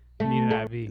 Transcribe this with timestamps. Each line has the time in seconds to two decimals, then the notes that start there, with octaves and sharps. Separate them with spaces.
0.20 A3
0.51 A3